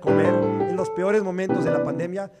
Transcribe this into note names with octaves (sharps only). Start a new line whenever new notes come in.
A2 G3 D4 G4 B4
A4 C5
A4
G4
A4
C3 E3 B3 D4 G4 B4
B4 D5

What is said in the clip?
comer en los peores momentos de la pandemia